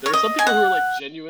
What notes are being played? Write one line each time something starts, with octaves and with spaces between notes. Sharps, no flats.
C#5
D#5
G#5
F#5